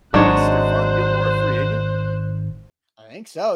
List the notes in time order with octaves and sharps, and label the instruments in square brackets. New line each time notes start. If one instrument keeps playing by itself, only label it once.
[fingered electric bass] G#1 [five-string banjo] F#3 G#3 D#4 [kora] D4 C#5 [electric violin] C5 F#6